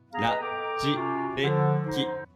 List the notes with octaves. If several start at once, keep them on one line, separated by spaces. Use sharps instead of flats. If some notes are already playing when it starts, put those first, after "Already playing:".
B3 G#4 F5 A#5
B4 D#5 A#5
A4 G5 A#5 D6
C3 C#4 F4 F#4
D3 F3
D#4 C5